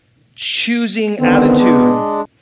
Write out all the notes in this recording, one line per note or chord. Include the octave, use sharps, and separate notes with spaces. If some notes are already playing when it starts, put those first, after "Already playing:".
D3 D#3 B3 C4
G#3 D4